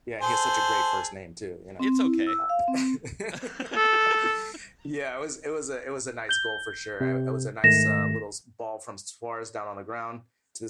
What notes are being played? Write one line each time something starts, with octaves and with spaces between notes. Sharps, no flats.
G#4 A4 C5
C4
E4
E6
F5
C4
A4
G6 G7
C3
G#2 D#3 A3 A#6 E7